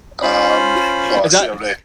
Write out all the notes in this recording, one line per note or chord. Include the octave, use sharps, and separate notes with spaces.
C#4 F4 C5 B5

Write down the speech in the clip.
Um, Is that-.